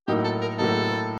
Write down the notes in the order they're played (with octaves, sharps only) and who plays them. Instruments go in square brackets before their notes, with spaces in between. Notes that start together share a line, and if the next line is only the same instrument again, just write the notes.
[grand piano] A2 F#3 A#3 D#4 [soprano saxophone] G4
[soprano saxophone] A4
A#4
[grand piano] A2 F#3 A#3 D#4 [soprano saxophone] A4